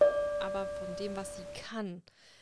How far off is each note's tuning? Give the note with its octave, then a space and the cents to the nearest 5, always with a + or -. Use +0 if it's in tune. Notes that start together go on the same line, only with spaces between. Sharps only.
D5 -5